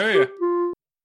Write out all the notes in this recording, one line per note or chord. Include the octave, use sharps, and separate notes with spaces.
G4
F4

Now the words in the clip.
Oh yeah.